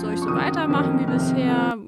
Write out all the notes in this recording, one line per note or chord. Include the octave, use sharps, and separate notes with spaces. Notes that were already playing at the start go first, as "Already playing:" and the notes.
Already playing: F#2 F3 C4
C#6
F#2 D#3 F#3 D#6
F2 D#3 A#3 C#4
F2 C3 D#3 F6
F3 A3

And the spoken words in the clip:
Soll ich so weitermachen wie bisher?